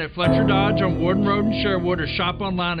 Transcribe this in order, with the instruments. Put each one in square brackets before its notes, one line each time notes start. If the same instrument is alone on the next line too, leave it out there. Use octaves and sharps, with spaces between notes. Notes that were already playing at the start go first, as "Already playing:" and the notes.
[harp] D#1 D#3 B5 [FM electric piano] C4 E5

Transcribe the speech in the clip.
at Fletcher Dodge on Warden Road in Sherwood or shop online